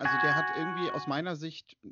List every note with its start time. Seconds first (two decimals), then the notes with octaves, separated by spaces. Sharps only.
0.05 F#4 G#5